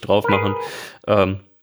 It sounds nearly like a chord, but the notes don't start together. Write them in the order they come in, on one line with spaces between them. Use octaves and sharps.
A#4 B4 G#4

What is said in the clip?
drauf machen. Ähm,